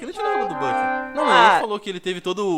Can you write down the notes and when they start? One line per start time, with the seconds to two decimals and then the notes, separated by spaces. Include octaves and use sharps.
0.16 G#4 G5
0.51 C4 D4 G5
1.17 C5 D5 G#5 A5 B5 C6